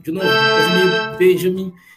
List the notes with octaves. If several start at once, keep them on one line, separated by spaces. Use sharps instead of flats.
A3 E6 G6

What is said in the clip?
De novo, aquela coisa meio Benjamin